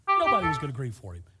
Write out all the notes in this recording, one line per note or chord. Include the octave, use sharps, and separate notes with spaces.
G4
G4
A4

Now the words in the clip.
Nobody was going to grieve for him.